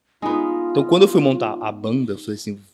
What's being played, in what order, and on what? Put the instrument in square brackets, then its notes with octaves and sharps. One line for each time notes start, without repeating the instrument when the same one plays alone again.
[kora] G#3 B3 [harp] D#4 [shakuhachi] F4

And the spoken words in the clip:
Então quando eu fui montar a banda, eu falei assim,